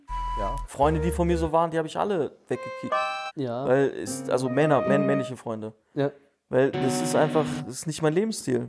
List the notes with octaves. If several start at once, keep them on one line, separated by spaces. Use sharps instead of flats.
E1 B5
D2 A#4
B4
C5
D#5 G5 C6 D6 E6
C#3 A#3 C4
D#5
G3 G#3 A#4
D3 D#3 F#3 B3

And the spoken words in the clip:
Ja. Freunde, die von mir so waren, die habe ich alle weggekickt. Ja. Weil ist, also Männer, männ, männliche Freunde. ja. Weil das ist einfach, das ist nicht mein Lebensstil.